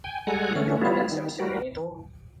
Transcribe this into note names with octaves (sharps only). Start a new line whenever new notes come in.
G5 G#5
G3 G#3 A4 F#5 G#5 A#5
D3 E3 A3 C#4
G3 B3 E4 F4
D#3
G3 F#4 A#4